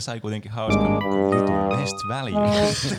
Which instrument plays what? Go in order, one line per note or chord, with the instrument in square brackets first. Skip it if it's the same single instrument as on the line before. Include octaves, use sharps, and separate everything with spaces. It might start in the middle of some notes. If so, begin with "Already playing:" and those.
[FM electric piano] G#1 G2 D6 [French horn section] G#3 A#3 D4
[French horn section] G2 [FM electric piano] B5
[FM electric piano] D#5
D#6
[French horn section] G#3